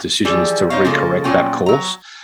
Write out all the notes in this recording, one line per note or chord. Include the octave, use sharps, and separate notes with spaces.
E3 F3 G3 G#4
C4 D#4 C#5 D#5 F5
C#3 G#3 A#3 F4 G#4 A4
A#2 F#3 A#3 C#4 F4 G5
F#3 A#5